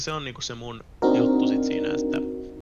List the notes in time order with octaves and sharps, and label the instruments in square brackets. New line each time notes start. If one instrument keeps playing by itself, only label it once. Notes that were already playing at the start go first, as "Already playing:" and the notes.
[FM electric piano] C4 D4 D#4 F#4 A#4